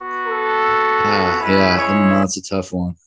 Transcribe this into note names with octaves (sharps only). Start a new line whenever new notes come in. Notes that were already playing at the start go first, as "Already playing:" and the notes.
Already playing: B3 F#4
A4
G#3 C#4 E4 B4
C#5